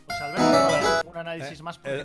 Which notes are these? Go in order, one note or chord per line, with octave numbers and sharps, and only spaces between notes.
F5
E3 B3 D#4 E4
C#4 D5 E5
B5
E4 G#4 B4